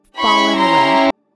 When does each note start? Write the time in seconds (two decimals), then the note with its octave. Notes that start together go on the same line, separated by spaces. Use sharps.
0.19 C#4 E4 G4 B5 C#6
0.57 A#5 C6